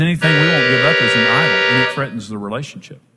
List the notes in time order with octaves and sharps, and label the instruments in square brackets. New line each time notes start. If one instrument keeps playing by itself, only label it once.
[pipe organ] G4 A#4 B4 C#5 D#5 A#5